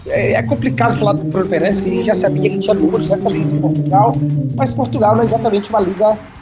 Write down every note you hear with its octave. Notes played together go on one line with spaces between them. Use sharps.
A#2
A2
A#2
A#2
C3
A#2
C3
D3
D#3
D#3
G3
G3
F#3
G3
A#3
F#3
D3
F#3
G3
G3
F#3
D#3
F#3
G3
D#3
D3
D#3
D3
C3
D3
D3
C3
A#2
A#2
A#2
A2
A#2
C3
A3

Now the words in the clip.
É, é complicado falar do Bruno Fernandes, que a gente já sabia que tinha números excelentes em Portugal, mas Portugal não é exatamente uma liga